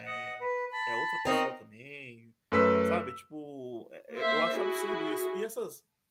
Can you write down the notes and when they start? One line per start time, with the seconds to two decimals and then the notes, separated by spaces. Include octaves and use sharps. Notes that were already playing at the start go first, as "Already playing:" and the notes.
0.03 D#5 F#5
0.39 B4
0.71 A5 B5
1.25 C4 D#4 F#4 A#4 D#6
2.52 F#2 A3 B4 E6 B6
4.15 A#3 C5 E5
4.55 E4 F#4 G#4